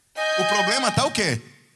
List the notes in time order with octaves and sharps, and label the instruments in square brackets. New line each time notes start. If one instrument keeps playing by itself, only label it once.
[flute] D#5 [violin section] G#5 G6